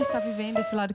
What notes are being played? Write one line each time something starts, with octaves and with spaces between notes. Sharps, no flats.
C#5
D#5
E5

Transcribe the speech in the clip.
está vivendo esse lado